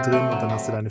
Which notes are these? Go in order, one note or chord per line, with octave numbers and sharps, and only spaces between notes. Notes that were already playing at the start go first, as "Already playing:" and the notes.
Already playing: C3 C4
A3
F#3
C3